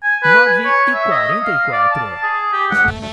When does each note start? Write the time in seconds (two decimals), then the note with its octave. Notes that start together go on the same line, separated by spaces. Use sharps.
0.04 G#5
0.23 B4
0.47 G#5
0.65 C#5
0.94 E5
1.11 D#5
1.44 F5
1.73 D5
1.91 A5
2.23 G#4
2.53 G4
2.71 F#5